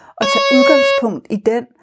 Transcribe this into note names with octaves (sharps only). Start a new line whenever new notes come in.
C#5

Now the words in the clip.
og tage udgangspunkt i den,